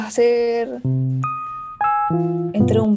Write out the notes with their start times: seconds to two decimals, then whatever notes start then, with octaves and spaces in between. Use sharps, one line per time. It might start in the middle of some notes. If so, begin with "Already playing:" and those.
0.85 C3
1.24 D#6
1.81 G#5 E6
2.10 E3 F4
2.59 G2 B2 B3 F4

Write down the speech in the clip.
hacer entre un